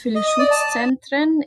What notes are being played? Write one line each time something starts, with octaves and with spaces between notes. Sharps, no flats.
D#5
D#6
D5
A5